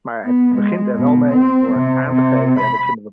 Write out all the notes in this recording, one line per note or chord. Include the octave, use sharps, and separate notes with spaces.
B3
G#3
B2
C4
C3
C3
B5